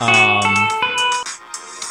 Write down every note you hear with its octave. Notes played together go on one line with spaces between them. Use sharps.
F#4
A4
B4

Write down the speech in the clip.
Um.